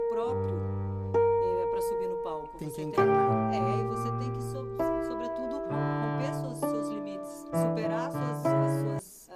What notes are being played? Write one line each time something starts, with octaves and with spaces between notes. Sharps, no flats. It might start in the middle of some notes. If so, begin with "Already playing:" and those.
Already playing: A#4
G2
A#4
A2 G4
A2
A#2
A#2
E4
D3
D4
E3
E3
D3
C#3 E4